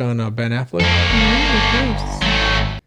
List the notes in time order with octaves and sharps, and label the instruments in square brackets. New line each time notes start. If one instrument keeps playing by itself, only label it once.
[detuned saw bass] F2 [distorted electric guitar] A#3 A4
[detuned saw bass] G1
[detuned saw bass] G#1 [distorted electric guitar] F#3 A3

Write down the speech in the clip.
on uh, Ben Affleck? No, gross.